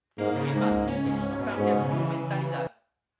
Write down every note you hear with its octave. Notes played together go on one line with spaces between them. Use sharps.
G#2 A#3
C#3
G#2 A#3
C#2
C#4
G#2
C#4
B2
G#2 C#4
C#3
E3